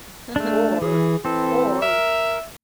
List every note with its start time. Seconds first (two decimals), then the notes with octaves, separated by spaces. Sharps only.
0.36 G#3 A3 D4
0.82 E3 G#4
1.25 E3 C4 A4
1.82 A#4 E5